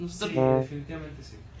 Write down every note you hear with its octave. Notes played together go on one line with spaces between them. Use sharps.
C3